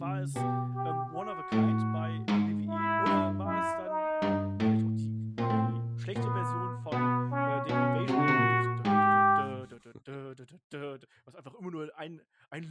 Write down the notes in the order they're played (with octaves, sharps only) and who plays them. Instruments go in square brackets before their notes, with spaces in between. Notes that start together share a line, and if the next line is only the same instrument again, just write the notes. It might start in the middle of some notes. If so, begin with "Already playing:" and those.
Already playing: [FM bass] C#3
[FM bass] B2 [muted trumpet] G4
[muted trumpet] G4
F#4
[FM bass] A2
G#2
[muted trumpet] E4
[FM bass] G2
[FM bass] F#2 [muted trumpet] E4
[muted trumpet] D#4
[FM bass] G2
A2
[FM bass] A#2 [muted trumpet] C4
[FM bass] A2
A#2
[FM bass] A#2 [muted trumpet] B3
[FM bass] B2 [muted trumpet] B3
[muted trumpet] C#4
[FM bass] B2 [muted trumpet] C#4
[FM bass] C3 [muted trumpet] F#4
[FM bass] D3
C3
A#2
[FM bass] G#2 [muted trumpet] G4